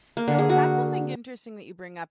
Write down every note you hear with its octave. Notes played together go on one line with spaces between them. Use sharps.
A#3
D3
G#4
F#4